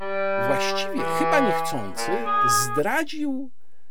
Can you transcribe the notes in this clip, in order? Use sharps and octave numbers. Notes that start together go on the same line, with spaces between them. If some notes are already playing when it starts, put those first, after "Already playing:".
G3
E3
A#2
G#4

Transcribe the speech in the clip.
właściwie chyba niechcący zdradził